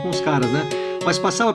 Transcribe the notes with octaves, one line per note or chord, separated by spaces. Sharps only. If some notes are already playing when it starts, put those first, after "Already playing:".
Already playing: C#4
F#3
G#4
F#3
F#3